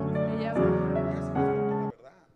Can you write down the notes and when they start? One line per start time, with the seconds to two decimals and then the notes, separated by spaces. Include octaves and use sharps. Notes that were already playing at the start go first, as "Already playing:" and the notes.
Already playing: F#2 D3 A3 C#4
0.15 D5
0.55 E2 C#3 F#3 C#4 D5
0.96 E5
1.35 C#3 G#3 C#4 F#5
1.71 A5